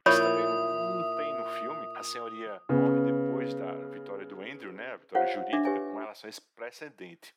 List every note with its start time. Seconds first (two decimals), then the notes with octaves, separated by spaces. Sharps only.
0.06 A#2 E4 C#5 E5 B5 C#6 D#6
2.69 C#3 B3
5.15 F4 G4 C5 C#5 F5 F#5
5.53 D4 E5 D6
5.65 G4 B4 C#5 E5 G#5